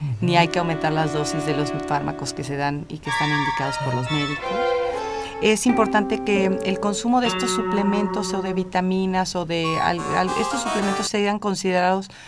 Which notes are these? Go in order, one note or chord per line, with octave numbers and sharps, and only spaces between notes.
D4 E4 F#4
A#5 C#6 D6 G#6 A6 B6
D#5 A#5 F6
C#6 E6 A6 B6
F4 B4 C5 F5 G5
C#4 A4
C4 G4
A3 C#4
F#3
C#6
D3 C#5
G4 G#4 C5
A#3 F5
D#4 E4 F#4
D3 G4 D5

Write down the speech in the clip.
ni hay que aumentar las dosis de los fármacos que se dan y que están indicados por los médicos es importante que el consumo de estos suplementos o de vitaminas o de estos suplementos sean considerados